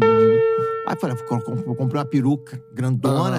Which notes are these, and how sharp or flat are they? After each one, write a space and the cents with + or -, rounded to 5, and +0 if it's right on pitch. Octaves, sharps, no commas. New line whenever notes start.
A4 +35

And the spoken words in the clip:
de... Aí falei, comprei uma peruca grandona, Ah.